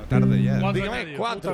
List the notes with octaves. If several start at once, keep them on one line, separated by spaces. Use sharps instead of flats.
C3 G3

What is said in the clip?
tarde ya. Cuatro Dígame, medio, cuatro.